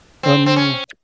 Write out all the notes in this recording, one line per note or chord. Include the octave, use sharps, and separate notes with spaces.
C4
C4
C#4